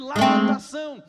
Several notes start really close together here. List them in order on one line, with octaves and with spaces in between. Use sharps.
G#3 A3 C4